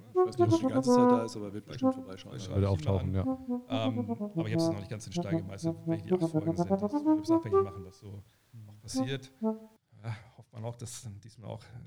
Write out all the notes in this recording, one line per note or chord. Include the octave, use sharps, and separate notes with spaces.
F#4
F4
E4
C4
C4
B3
C4
C4
B3
C4
C4
B3
A#3
G#3
E3
E3
F3
E3
E3
E3
F#3
E3
D#3
E3
F3
G3
G#3
D4
D#4
E4
G4
C4
A3